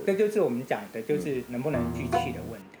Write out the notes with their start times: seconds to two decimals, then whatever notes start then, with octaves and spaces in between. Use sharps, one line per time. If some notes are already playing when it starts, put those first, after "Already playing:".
1.73 E2 A#2
2.13 B3 F4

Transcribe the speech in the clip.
这就是我们讲的，就是能不能聚气的问题。